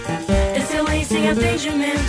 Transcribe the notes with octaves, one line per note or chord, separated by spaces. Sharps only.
E3
G3
A3
A3
A#3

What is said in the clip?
Excelência em atendimento.